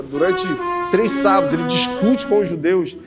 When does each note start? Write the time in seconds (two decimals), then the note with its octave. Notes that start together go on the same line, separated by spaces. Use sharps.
0.16 F#4
0.63 F4
1.08 C#4
1.55 B3
2.01 C#4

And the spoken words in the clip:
durante três sábados, ele discute com os judeus,